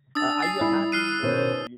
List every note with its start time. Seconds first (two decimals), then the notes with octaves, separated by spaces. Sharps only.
0.15 D4 D#6 E6 A6
0.40 G#5 A6 C7
0.61 G3 E4
0.92 F6 F#6 C7 D#7
1.23 B2 D#3 C#4 C5